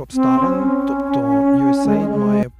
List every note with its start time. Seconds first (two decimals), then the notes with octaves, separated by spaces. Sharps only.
0.13 C4
0.39 C#4
1.86 G#3
2.01 G#3
2.11 G#3